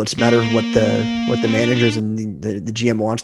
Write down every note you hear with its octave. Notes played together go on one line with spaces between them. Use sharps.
A#3
C4
D4
D4